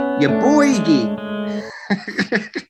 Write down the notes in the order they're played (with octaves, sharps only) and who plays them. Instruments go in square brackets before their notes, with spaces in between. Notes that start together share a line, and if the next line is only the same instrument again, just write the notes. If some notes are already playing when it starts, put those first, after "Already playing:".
Already playing: [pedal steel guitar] B3 [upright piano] C#4
[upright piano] A3 [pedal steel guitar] D4
[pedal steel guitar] G#3
G#3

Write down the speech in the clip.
your boygy.